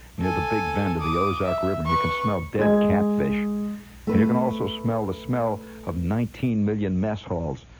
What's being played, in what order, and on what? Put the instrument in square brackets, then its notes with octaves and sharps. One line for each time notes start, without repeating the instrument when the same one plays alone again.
[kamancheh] A4 G#5
D6 D#6
E5
B4 C#6
[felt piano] G#3 D#5 G#6
[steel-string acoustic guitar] A3 B4